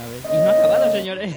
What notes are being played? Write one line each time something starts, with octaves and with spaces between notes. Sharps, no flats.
C#3 A#3 C#4 D#5